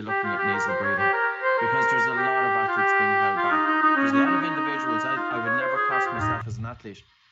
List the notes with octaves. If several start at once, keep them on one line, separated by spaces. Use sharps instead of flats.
G4
F4
G4
A#4
C5
C#5
G4
A#4
C5
A#4
G4
F4
G4
F4
D#4
D#4
D#4
C#4
C#4
D#4
D#4
D#4
D#4
F4
F4
C#5
C5
G#4
G4
F4
D#4